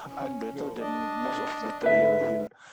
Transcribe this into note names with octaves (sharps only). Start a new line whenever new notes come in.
C#4
F3
D4 D5 D#5
G#2 D3 B4 E5